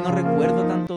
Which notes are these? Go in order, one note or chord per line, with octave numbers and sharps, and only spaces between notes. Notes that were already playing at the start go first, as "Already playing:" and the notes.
Already playing: F3
C#3
A#3
F3
D#4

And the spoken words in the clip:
no recuerdo tanto